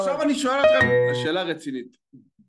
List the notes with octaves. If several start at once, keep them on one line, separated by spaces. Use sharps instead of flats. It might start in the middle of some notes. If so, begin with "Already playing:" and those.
D#5
B2 A#6